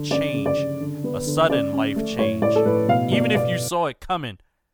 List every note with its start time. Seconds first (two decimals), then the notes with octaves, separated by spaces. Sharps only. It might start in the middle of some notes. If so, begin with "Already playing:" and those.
Already playing: D3
0.11 C#4 D5
0.34 C#3
0.46 D5
0.57 C#3
0.80 D3
1.04 B3
1.27 D3
1.50 C#4 D5
1.73 C#4
1.96 A3
2.19 A2 C#5
2.42 A2 D5
2.56 A4
2.65 A2 B4
2.88 B2 F5
3.11 B2 D5
3.35 B2 D5